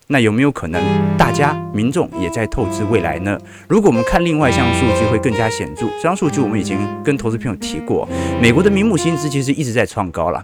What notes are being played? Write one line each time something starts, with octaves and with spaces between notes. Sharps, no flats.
G2 E3 G3 G#4
F4
E4
G2 F3 E4
C5
F2 E3 G3
C5
A#4
G#4
G#2 G3 G4
F4
G#3
A#3
F2 C#3 E3 G3 C4
F4